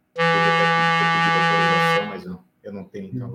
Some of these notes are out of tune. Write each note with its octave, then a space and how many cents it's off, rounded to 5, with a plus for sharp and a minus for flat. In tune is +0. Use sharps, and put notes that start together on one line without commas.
E3 +15